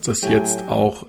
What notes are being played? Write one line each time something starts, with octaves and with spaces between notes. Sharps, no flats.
A2 F#3 G4 G5 G#5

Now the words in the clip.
das jetzt auch